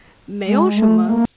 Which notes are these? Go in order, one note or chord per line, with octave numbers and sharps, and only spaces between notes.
G#3
A3
A#3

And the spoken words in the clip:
没有什么